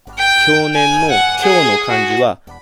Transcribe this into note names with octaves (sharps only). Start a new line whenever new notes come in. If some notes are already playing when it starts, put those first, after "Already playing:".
G5
G#5
F#5
G#4
F#4